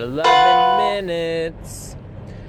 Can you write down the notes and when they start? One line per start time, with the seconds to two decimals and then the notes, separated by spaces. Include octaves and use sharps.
0.24 F4 B4 F#5